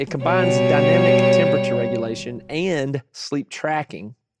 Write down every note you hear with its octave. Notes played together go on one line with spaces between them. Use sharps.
B2 G3 C#5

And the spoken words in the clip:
It combines dynamic temperature regulation and sleep tracking